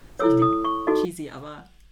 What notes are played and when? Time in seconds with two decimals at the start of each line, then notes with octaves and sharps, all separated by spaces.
0.19 E4 A4 C#5 E6
0.42 D#6
0.64 C#6
0.87 D#4 F#4 A4 D#5